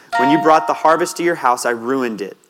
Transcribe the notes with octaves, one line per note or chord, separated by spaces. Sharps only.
F5 A#5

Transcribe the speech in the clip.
When you brought the harvest to your house, I ruined it.